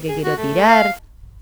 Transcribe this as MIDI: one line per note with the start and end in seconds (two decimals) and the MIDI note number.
0.09 0.18 68
0.23 0.35 66
0.37 0.66 57
0.68 0.90 77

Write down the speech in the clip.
que quiero tirar.